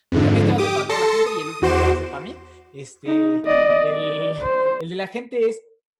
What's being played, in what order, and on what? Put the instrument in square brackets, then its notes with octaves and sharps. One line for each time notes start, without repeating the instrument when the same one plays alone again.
[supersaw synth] F2 G#2 D3
G4 D6 D#6
A4 A5 C6 A#6 C#7
D#6
E2 F#4 C5 C6 D6 E7
[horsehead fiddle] D#4
D5 D#5
D5
C5